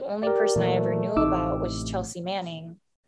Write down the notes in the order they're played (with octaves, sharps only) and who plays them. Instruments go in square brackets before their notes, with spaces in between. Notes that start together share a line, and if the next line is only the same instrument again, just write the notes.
[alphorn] G4 [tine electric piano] A#4 D5
[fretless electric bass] A#2 E3 F#3 [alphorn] A3
[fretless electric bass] A1 A2 C3 [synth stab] D#4 [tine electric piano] D6 E6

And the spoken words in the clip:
only person i ever knew about was chelsea manning